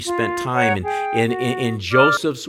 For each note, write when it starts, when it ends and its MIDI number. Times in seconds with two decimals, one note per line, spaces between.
0.05 0.43 65
0.54 0.73 73
0.54 0.73 78
0.54 0.73 82
0.83 1.21 68
0.83 1.21 79
1.27 1.75 66
1.92 2.15 74
1.92 2.15 86
1.92 2.15 89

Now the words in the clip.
spent time in, in, in Joseph's